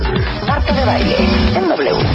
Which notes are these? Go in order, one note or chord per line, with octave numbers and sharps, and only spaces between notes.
D#5
B3 D5
D2 G2